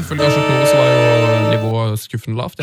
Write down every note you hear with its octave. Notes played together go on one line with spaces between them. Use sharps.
D#4 A4 D5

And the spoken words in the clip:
Ifølge Aslak Nore så var jo nivået skuffende lavt.